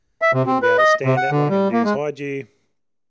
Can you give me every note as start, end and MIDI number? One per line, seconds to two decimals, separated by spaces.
0.22 0.31 76
0.34 0.42 48
0.46 0.58 60
0.62 0.77 71
0.78 0.94 75
1.05 1.15 48
1.17 1.30 78
1.31 1.48 50
1.50 1.68 55
1.72 1.82 58
1.84 1.93 56